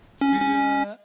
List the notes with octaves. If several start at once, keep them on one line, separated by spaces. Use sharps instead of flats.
C#4
C#4